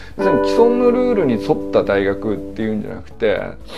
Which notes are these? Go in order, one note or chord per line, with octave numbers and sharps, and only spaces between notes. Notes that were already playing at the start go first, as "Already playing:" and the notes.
G3 D4 B4